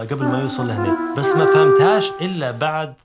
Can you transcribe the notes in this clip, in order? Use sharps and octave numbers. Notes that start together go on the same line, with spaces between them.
D4
C4
B3
F4
E4
G4
F4
G4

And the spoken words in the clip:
قبل ما يوصل لهنا. بس ما فهمتهاش إلا بعد